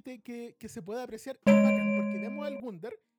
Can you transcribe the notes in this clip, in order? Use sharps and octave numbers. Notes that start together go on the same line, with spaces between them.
G#3 C#5 D7